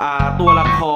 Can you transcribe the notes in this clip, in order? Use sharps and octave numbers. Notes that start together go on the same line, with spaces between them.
F#1
C#6
G1 F2 A2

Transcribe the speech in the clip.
ตัวละค